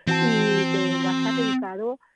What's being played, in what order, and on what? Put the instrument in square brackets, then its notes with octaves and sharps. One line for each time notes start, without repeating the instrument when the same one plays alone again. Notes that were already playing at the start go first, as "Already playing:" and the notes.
[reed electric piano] E3 F#4 A5 [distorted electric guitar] C4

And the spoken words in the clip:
y que va a estar dedicado